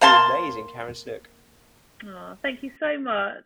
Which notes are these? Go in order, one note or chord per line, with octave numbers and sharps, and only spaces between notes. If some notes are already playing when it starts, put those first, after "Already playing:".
A#3 F5 A5 C6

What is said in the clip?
the amazing Karen Snook. Oh, thank you so much.